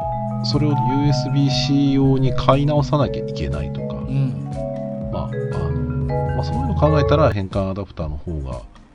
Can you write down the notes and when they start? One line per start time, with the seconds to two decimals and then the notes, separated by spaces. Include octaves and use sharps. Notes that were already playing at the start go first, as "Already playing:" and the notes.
Already playing: B2 E5 G#5
0.12 G#3
0.31 B2
0.51 B2
0.70 C#3 F#5 A5
0.90 C#3
1.08 B3 D#5 F#5
1.28 C#3
1.47 B3 D#5 F#5
1.66 B3
1.86 C#3
2.05 E3
2.24 B2 B4 D#5
2.43 B3
2.63 B3
2.82 B3
3.01 G#3 A4 C#5
3.21 C#3
3.40 C#3
3.59 G#3
3.78 A3 B4 D#5
3.98 C#3
4.17 C#3
4.36 C#4
4.46 F#5
4.55 B3 C#5 E5
4.74 G#3
4.94 B2
5.13 B2
5.32 C#3 G#4 B4
5.52 C#3
5.71 B3
5.90 C#3
6.09 E2 B4 D#5
6.29 D#3
6.48 E2
6.67 E2
6.86 A2 A4 C#5
7.06 A2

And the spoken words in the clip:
それを USB-C 用に買い直さなきゃいけないとか、うん。まああのまあ、そういうのを考えたら変換アダプターの方が